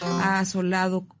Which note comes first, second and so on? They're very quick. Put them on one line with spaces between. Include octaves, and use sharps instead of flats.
F3 G4 C4